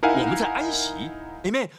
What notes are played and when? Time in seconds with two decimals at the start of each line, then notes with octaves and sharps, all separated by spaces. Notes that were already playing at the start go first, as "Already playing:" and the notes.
0.03 D#4 E4 A#4 F5 F#5 G#5